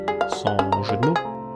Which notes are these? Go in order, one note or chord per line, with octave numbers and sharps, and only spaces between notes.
G#4
F5
F#3
F#5
C#4
A#5
A#3
A#4
G#4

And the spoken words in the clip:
sans jeu de mots,